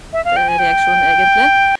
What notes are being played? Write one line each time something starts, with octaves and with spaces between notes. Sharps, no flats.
E5
F5
G5
G#5
G5